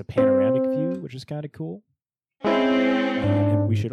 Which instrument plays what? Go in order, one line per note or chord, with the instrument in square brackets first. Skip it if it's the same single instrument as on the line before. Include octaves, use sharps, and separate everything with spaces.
[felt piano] C4
[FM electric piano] G#3 E4 [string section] C4 C#4
[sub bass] G#2 [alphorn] D4